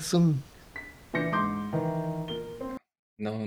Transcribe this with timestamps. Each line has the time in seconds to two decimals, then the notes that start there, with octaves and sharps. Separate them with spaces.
0.76 B6
1.13 A#2 E3 D4 G6 A#6 C#7
1.32 G#2 C6 D6 G6
1.73 D#3 E3
2.28 A#2 A#4 G7
2.61 C4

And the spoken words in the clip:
Sung. No,